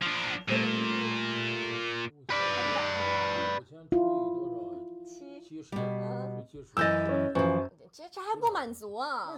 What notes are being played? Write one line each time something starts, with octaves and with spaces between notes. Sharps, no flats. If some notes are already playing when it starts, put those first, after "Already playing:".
F3 D4
A#2 G3 A3
B4 D5
E4 F4
B2 G3
F#2 E3 D#5 E6 G6 A6
C#4
F#2 E3 F3 C5 C#6